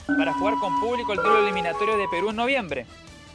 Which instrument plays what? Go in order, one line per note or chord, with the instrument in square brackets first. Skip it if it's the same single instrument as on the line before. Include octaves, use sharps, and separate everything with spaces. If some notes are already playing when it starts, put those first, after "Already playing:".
[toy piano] C#4
[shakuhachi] B5
[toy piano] B4
[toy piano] G#4 [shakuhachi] G#5
[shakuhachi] C#6
B5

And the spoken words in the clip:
para jugar con público el duelo eliminatorio de Perú en noviembre.